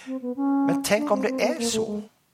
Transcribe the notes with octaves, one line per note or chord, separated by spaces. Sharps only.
C4
B3
C#4
D4
C4
C4
B3
A#3
A3
G#3